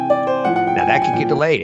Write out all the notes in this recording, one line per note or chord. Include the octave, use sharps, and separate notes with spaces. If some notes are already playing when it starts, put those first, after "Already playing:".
Already playing: C3 E3 G5 G#5
D5
C5
A2 F3 F#5
F#5
G5
G#5
G5
G#5
A#2 F3 G5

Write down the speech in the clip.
Now that could get delayed.